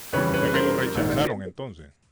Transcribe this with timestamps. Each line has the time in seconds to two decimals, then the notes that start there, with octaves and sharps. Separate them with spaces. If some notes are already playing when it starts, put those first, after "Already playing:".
0.13 F2 C#3 E3 G3 B4 C#5
0.34 B4 C#5
0.48 B4
0.54 A#4 C5
0.95 A#1 G#2 D#3